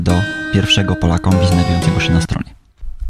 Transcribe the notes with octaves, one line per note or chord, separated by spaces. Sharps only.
D#4
F2
F#4
E3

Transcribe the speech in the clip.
do pierwszego pola kombi znajdującego się na stronie.